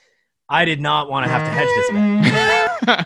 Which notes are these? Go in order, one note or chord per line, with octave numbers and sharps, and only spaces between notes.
D#3
B4
G#3
A4